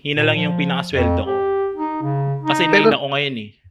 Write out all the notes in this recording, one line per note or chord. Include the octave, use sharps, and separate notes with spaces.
A#2
F3
F2
G4
D#4
C#3
D#4